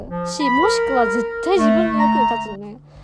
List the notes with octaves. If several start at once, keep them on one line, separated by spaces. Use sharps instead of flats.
F3
B5
A#4
A3
A#5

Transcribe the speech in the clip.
つ。しもしくは絶対自分の役に立つのね。